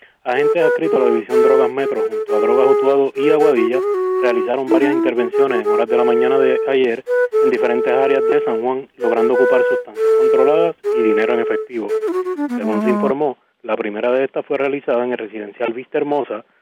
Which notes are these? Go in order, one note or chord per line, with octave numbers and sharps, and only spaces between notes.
A4
B4
G#4
A4
G#4
A4
A4
G#4
G#4
A4
A4
F#4
F#4
G#4
F#4
E4
D4
E4
F#4
G#4
F#4
G#4
A4
B4
A4
A4
B4
A4
B4
A4
G#4
A4
A4
A4
E4
F#4
F#4
D4
B3
A3
G#3
A3
G#3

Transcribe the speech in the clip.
agentes adscritos a la División Drogas Metro junto a Drogas Utuado y Aguadilla realizaron varias intervenciones en horas de la mañana de ayer en diferentes áreas de San Juan, logrando ocupar sustancias controladas y dinero en efectivo. Según se informó, la primera de estas fue realizada en el residencial Vista Hermosa,